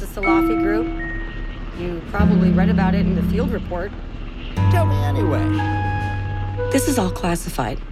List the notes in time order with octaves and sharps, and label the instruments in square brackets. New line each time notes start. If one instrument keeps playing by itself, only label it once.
[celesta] E4 F5 E6 C#7
A#6
[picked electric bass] D#2 F3 G#3
[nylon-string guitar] G2
[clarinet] D#4
G#5
B4